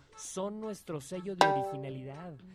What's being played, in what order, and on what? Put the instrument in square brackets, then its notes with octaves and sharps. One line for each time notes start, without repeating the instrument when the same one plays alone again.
[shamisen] G3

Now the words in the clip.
son nuestro sello de originalidad.